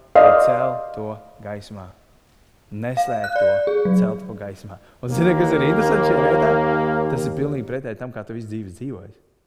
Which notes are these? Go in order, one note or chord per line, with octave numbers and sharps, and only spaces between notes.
D5 D#5 F5
F5
F#6
D5
G#4
F#3
D#2 A#3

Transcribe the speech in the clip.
bet celt to gaismā. Neslēpt to, celt to gaismā. Un zini, kas ir interesanti šajā lietā? Tas ir pilnīgi pretēji tam, kā tu visu dzīvi dzīvoji.